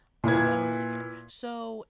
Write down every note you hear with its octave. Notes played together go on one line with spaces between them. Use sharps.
A#2 E4 B4 G#6